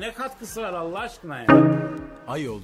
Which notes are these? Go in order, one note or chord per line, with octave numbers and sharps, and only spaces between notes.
C#3 E3 C#4 D#4